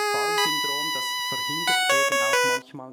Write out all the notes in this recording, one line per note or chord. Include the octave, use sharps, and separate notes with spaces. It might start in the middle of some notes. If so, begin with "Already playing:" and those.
Already playing: G#4
B5
F#5
C#5
C#5
B4